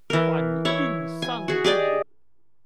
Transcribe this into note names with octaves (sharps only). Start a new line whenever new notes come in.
E3 A#4
E4 C#5
G#5
F#4 G#4
G4 G#4 D5 D#5